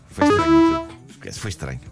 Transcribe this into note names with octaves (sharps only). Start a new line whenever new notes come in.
D4
G#4
E4